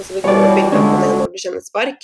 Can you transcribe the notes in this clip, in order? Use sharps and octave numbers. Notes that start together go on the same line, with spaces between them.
B2 E3 G3 C#5 D5
D3 G#3 C#4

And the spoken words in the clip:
Altså, det går veldig opp og ned når du kjenner spark.